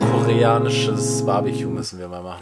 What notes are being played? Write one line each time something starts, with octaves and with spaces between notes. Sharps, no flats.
A#2 C#3 G#3 C4 E4